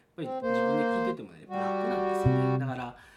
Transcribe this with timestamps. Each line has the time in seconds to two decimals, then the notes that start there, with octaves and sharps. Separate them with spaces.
0.23 C4
0.42 A#3 C5
1.49 G3 F#4
2.26 C3